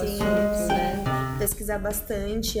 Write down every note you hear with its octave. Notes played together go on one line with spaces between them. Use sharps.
G#3
G5
C3